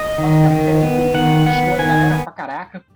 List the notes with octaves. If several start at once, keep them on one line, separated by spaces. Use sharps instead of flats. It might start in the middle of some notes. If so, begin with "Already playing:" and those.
Already playing: D#5
D#3
D#3
B3
D#3 F#5
B3 F#5
D#3 G#5
B3